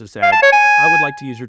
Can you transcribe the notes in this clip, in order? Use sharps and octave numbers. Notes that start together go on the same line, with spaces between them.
F5
A5
C#5
G#5